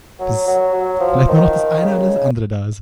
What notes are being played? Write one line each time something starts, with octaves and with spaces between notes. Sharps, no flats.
F#3
F#3
F#3
F3
D#3
C#3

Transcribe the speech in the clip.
bis vielleicht nur noch das eine oder das andere da ist.